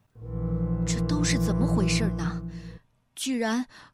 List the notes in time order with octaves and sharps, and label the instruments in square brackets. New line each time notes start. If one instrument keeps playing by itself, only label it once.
[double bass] A#1 E3